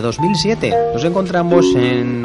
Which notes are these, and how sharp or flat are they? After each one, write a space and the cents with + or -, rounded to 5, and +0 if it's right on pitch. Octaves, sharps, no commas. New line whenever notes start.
D#3 +0 A5 +10
A#4 +0 F5 +0
C#4 +0 F#4 -15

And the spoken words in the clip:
2007, nos encontramos en